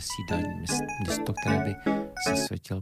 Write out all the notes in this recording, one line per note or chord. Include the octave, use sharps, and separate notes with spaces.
B5
A2 G#3 D4 A5
D3 G#3 B3 G#5
G#5
E3 A3 D4
G#5
D3 A3 C#4 F#5
E3 G#3 C#4
F#5
D3 F#3 A3 C#4 G#5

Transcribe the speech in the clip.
sídelní město, které by zasvětil